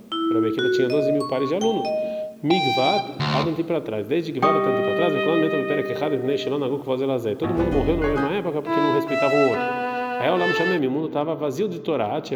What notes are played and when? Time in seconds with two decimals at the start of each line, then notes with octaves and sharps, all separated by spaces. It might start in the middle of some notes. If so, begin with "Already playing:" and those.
0.12 E4
0.59 F#4
0.90 D#5
1.20 C#6
1.61 G5
1.85 D#5
2.51 G5
3.20 D2
4.42 G3 D#5 G5 C#6 D#6
7.43 A1 B2
7.57 C2 G#2 G3 G#3 B3 D5
7.71 F1 C#3 C#4 D4 E4 F#4 C#5 D#5
8.02 D#4 C#5 F#6 C7
8.16 E3 C#4 F#4 G#5 D#6 G6
8.68 E4
9.09 E5
9.58 B3
10.38 A4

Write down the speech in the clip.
o Rabi Akiva tinha 12 mil pares de alunos. Migvat, Adam para trás. Desde Gvat até para trás, todo mundo morreu na mesma época porque não respeitavam o outro. Aí o Lam Shamem, o mundo estava vazio de Torá,